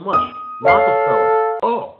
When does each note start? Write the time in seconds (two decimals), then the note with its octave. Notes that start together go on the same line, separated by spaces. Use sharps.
0.13 D#6
0.65 A4 C#5 F5 C7